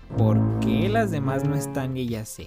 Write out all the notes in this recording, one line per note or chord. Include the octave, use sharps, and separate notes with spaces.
A1
C#3